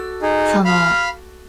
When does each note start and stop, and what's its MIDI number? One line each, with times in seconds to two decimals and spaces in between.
0.22 0.56 63
0.22 0.56 68
0.65 1.09 77
0.65 1.09 83
0.65 1.09 89